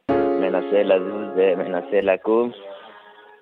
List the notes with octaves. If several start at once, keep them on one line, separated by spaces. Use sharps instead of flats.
C#4 F4 G#4 A4